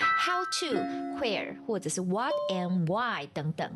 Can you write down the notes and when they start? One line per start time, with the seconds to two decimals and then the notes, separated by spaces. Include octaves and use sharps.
0.01 E6 G6 B6
0.72 C#4 F4 F5
2.30 D5 C6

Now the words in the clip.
how to、where 或者是 what and why 等等。